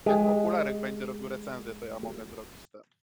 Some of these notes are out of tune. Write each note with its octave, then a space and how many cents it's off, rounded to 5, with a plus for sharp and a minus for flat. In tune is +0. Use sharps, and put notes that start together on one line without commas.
G#3 +10 G4 +35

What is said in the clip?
jak okularek będzie robił recenzję, to ja mogę zrobić ten.